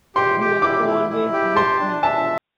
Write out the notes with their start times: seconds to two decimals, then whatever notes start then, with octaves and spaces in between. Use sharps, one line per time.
0.16 G4 C6
0.40 G4
0.62 E4 D6
0.86 E4
1.10 E4
1.33 G4
1.55 A5 C6
1.80 D4
2.03 E5 A5